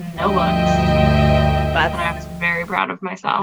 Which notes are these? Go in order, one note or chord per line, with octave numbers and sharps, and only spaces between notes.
D2 G2 F3 D#5 E5 G5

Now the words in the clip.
no books. That's And I was very proud of myself.